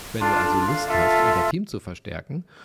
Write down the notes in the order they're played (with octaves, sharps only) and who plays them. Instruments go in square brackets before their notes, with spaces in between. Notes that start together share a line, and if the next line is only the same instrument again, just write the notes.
[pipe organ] D4 F4 [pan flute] A4
[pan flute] A4
F5
[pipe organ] F4 A4 [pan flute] E5